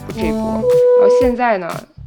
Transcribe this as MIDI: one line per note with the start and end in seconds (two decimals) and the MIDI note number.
0.16 0.59 57
0.62 1.29 71